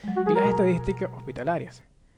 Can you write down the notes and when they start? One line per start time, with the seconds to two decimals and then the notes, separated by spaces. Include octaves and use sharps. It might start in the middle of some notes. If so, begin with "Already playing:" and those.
0.04 G#3
0.08 F#3
0.17 F#4
0.26 G#3 G#4
0.36 A#4
0.44 B2